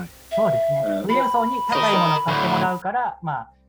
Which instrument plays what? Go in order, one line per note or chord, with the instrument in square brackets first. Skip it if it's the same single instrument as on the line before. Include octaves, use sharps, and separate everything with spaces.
[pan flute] E5
B5
[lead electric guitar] A#4 D#5
D2 A2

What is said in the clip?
そうですね。うん富裕層に高いものを買ってもらうから、まあ、